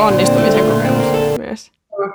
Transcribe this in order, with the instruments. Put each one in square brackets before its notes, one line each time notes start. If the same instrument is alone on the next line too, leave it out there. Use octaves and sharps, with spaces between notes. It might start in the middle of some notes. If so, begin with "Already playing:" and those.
Already playing: [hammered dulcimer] D3
[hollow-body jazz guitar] A#2
C4
A3
F4
A#2
C4
A#3
A4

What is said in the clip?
onnistumisen kokemus myös.